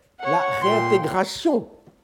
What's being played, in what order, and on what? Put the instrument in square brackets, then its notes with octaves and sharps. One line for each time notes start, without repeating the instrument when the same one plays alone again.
[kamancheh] C#5 F#5
[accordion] A#2 C6 [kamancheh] G5